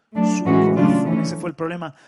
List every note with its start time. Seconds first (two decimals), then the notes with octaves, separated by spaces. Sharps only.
0.15 F#3 A3 D4
0.45 A2 E3 G#3 C#4 F#4
0.76 C#3 F#3 A3 D4 F4
1.06 E3 A3 C#4